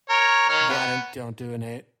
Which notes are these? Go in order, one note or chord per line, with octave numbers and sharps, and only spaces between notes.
A#4 C#5
D#3 C#5 F6
B3